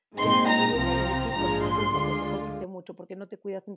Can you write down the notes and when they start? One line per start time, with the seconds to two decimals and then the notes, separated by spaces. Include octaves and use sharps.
0.18 A#2 G#3 C4 D#4 C6
0.48 A#5
0.77 C2 C3 F3 C4 A#5
1.35 A#1 G#2 F3 G#3 D4 A#5
1.64 C6
1.93 D2 D3 G#3 D4 F4